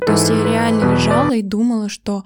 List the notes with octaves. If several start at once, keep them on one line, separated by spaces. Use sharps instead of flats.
B4
G#2 E3 A4
B4
E2 B2 B4
D5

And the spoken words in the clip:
То есть я реально лежала и думала, что